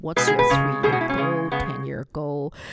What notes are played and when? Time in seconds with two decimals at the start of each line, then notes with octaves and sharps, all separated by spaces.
0.16 B2 G#3 B4
0.27 G#4
0.39 B4
0.50 C#3 G#3
0.83 B2 G#3 G#4
0.92 F#4
1.01 E4
1.09 C#4
1.18 C#3 G#3
1.52 C#3 G#3 B3